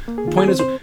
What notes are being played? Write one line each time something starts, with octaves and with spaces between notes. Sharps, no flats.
A#3
G#4
D#3 F4
G#4
C4 C5
C5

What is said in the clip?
The point is